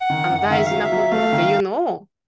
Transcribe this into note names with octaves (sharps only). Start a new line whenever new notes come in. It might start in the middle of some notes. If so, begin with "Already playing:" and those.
Already playing: F#5
D#3
F#2
D#3 F5
E5
F#3 F5
F5
E5
F#3
A3 F5
D#3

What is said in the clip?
あの大事なことっていうのを、